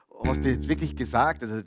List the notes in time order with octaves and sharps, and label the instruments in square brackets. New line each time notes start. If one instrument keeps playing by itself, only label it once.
[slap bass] D2